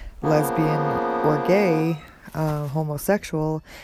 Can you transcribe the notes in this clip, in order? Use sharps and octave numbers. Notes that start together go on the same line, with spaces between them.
C#3 F3 A#3 B3